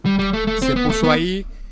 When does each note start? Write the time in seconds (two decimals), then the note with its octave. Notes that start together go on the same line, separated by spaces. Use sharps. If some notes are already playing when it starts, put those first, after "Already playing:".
0.05 G3
0.19 G3
0.33 A3
0.47 A3
0.62 C4
0.76 B3
0.90 A3
1.04 B3